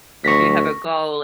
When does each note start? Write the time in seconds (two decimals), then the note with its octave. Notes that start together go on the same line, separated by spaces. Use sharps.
0.24 D2 C#6 A#6 B6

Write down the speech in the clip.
if you have a goal